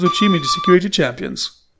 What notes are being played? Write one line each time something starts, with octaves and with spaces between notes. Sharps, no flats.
D6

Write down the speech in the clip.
do time de Security Champions.